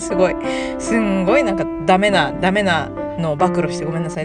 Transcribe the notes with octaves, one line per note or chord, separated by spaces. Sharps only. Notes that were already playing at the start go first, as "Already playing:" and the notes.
Already playing: E4 F4
D4
E4
C4
E4
E4
D4
D4
F3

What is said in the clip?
すごい。すんごいなんかダメな、ダメなのを暴露してごめんなさい。